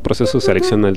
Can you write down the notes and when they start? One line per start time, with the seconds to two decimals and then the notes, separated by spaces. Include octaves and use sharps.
0.23 C5
0.43 G4
0.59 F4
0.63 F#4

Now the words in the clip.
proceso de selección del